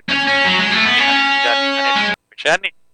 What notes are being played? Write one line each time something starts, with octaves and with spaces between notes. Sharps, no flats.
C#4
C#4
F#3
G#3
A3
B3
C#4
G#3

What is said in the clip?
దర్శకుడు ఏం చెప్తే అది చేయాలి అనేటటువంటి విషయాన్ని